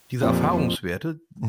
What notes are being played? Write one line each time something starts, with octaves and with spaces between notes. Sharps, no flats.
F2 A#2 F3 C4 G4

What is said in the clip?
Diese Erfahrungswerte, mhm.